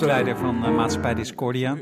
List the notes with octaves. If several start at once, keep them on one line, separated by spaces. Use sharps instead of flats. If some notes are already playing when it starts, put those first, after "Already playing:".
Already playing: A1
A2 G3
F2
D3 A3 D#4 A#4
F1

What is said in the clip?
leider van eh, Maatschappij Discordia.